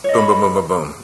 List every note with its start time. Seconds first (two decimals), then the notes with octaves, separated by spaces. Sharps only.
0.04 C#5
0.09 D#5
0.13 A4
0.18 B5